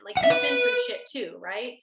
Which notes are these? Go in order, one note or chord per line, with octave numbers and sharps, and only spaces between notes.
F#5
E5
B4